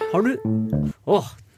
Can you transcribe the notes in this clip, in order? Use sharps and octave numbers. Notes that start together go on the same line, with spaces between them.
A4
A2
D2